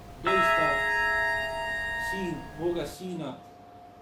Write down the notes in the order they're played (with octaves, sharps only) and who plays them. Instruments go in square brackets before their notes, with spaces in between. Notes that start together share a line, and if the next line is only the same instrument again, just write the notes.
[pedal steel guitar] G#4 E5 E6 [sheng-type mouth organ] A#5